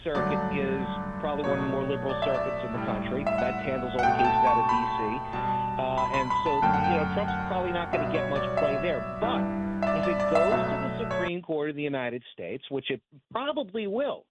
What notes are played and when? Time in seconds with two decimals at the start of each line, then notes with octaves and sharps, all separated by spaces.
0.15 G2 D3 F#3 A3 D5
1.44 B2 F#3 A3 C#5
2.09 D5
2.22 E5
2.34 D5
2.74 A2 G3
3.27 E5
3.38 F#5
3.99 F#5
4.03 B2 A3 G5
4.19 G5
4.25 A5
4.47 C#6
4.69 B5
5.33 B2 G3 A5
5.98 B5
6.14 B5
6.30 B5
6.46 A5
6.62 F#2 D3 A3 G5
6.74 F#5
6.84 G5
7.28 F#5
7.92 B2 G3 E5
8.15 C#5
8.36 D5
8.57 E5
9.22 G2 E3 G3
9.82 E5
9.87 D5
10.03 D5
10.20 D5
10.35 E5
10.51 B2 F#3 A3 E5
11.11 C#5